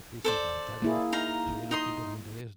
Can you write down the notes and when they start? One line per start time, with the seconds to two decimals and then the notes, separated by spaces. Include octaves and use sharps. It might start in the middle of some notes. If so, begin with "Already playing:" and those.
0.24 A4 C5 D5
0.82 A#3 E4 G#4
1.12 D#4 F5 A#5
1.71 D#4 D#5 C6